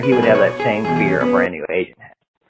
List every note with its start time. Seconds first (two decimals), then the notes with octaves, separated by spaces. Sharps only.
0.03 B4
0.12 B1 B2 G#4
0.23 B4
0.35 C#5
0.60 G#4
0.84 E2 G#4
0.88 B2
0.96 G#4
1.08 C#4
1.21 B3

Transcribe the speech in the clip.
he would have that same fear a brand new agent has.